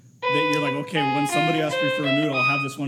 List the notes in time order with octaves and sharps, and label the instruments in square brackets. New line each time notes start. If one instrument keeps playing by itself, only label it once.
[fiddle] B4
G#4
F4
C5
E5
D#6